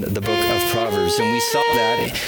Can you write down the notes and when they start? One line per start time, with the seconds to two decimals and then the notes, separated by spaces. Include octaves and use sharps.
0.24 F4
0.88 G#4
1.20 A#4
1.50 A#4